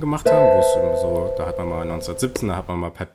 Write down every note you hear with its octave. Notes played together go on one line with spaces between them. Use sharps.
B4 C5 E5 A5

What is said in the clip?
gemacht haben, wo es so, da hat man mal 1917, da hat man mal Pulp